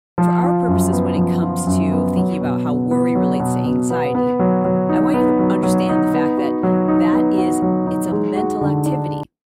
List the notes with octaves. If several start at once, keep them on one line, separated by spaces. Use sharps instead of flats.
F3
F4
F#2
B3
F3
F4
F#2
B3
F#3
B2
B2
B3
F#3
B2
B2
B3
B3
F#3
F#3
D#4
B3
F#3
F#3
D#4
B3
F#4
F#3
D#4
B3
F#4
F#3
D#4
G#3
F#4
D3
D4